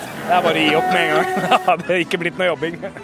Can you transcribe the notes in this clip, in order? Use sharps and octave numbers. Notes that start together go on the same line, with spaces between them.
C#2
F#4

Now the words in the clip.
Jeg bare gir gi opp med en gang. Det hadde ikke blitt noe jobbing.